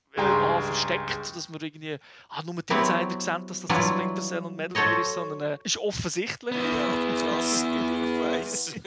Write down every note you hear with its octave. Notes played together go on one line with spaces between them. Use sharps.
C#2 G2 G#4 G5 A#5 C6
F#3 B3 C4 E4 G4
E3 F#3 G3 D4 E4 F4
F#4 A4 C5 C#5 D#5
E3 B3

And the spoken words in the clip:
äh, ah, versteckt, dass man irgendwie ah, nur die Insider sehen, dass das, das Splinter Cell und Metal Gear ist, sondern äh, ist offensichtlich. Ja, krass, in your face.